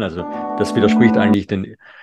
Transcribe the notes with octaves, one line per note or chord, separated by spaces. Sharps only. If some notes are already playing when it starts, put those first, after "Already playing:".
B2 D4
B2 F#4
A3
A3
B3
A2 B4
A2 C#5